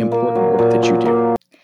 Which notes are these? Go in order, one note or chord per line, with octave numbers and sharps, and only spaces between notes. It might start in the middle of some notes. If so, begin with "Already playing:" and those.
Already playing: A#2
A#3
F#3
A#2
A#2
A#3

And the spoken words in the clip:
important work that you do?